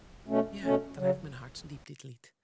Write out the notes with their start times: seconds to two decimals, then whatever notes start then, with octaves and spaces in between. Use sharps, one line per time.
0.27 B2 A3 C#4
0.63 B2 A3 C#4
0.98 C#3 F#3